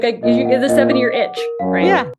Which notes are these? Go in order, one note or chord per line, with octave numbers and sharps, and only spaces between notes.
A#2 D#5
F#5
A#2 D#5
D6
F#5
A#4
F#2 F5
B4